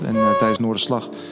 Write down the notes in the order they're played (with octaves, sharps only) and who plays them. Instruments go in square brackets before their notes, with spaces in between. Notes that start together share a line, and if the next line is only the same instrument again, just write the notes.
[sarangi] C#5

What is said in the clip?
En tijdens Noorderslag